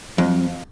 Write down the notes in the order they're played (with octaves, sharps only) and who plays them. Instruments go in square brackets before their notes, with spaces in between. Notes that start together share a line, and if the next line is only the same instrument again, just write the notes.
[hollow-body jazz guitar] F2